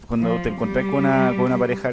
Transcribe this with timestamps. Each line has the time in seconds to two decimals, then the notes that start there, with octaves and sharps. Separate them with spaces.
0.20 F3
0.57 G3